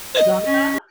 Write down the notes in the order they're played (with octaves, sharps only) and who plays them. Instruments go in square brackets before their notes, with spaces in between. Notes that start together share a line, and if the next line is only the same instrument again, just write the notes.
[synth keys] D#5
[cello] C#4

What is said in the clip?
sondern